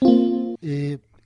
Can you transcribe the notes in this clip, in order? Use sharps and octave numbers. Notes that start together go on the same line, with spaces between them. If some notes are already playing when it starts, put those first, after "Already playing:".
A#3 C4 F4